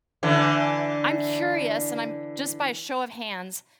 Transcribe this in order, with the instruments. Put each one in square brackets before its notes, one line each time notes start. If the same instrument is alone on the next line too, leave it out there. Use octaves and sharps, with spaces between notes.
[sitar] D3 E3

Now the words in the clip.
I'm curious, and I'm just by a show of hands,